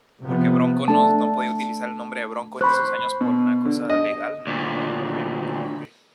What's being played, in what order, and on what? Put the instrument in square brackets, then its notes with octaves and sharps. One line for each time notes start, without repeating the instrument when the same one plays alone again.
[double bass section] C3 F3 B3
[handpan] A3 D4 A4 [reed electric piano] A5
[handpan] C5 [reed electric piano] B5 C#6 F#6
[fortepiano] B2
D3
D#5
[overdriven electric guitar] D2 A#2